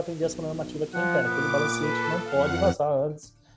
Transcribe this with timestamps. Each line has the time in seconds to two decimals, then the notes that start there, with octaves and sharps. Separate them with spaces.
0.21 B1
0.94 F3 F#5
1.25 A#2 B3 D6
1.82 A4 B4
2.27 F2 F5 F#5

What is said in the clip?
atender essa normativa que é interna, aquele balancete que não pode vazar antes